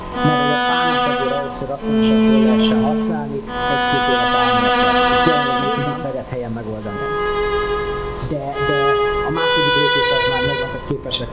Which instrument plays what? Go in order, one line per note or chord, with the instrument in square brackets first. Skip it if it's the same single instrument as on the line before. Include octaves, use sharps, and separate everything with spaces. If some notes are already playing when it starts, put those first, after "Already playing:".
[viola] B3
A3
B3
G#4
G#4
B4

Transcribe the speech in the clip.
mert hogy a fának azért ahhoz, hogy racionálisan föl lehessen használni, egy-két évet állnia kell. Ezt jelenleg nem Így tudjuk van. fedett helyen megoldani. Igen. De, de a második lépés az már megvan, tehát képesek